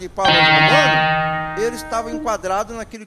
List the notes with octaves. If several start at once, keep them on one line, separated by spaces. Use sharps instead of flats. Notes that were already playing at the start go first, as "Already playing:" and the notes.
D#4 G5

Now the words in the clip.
de Paulo aos Romanos, ele estava enquadrado naquilo